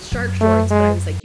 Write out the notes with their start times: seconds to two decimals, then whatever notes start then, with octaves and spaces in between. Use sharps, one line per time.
0.12 F#2
0.41 A3
0.70 G#3